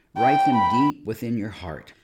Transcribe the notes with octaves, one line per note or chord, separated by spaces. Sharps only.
G5
B5